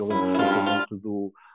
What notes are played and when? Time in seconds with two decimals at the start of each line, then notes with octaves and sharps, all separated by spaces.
0.10 F#2 E4
0.35 E4
0.38 G2 F4
0.66 F4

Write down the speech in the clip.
Eu lembro perfeitamente do,